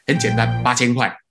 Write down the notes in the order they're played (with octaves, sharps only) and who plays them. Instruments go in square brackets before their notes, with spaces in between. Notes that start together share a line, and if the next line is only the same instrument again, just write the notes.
[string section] A#1 A#2 F3 G5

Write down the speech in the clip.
很简单，八千块。